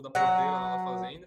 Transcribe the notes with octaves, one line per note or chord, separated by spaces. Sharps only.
F#3 F#5